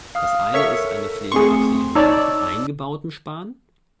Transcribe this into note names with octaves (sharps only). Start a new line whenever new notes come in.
F5 D#6 F6
A4 A#4 C#5 E5 C#6
A3 C4 G#4 C6 C#6
D#4 C#5 D5 A5 D6 E6